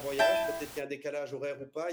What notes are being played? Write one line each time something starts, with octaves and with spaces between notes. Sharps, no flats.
E4 G5 A5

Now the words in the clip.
voyage. Peut-être il y a un décalage horaire ou pas.